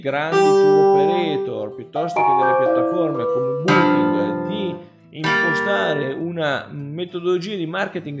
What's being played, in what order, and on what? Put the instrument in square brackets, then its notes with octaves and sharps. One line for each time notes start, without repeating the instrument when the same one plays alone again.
[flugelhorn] G3 [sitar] G4
[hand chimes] F5
F#4 D#5 G#5 A#5 C#6 D7
C5 D6 G6
E4 D5 F5 D6
B4 D6
[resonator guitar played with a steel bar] G2 F3
G3 A#3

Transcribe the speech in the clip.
grandi tour operator piuttosto che delle piattaforme come Booking di impostare una metodologia di marketing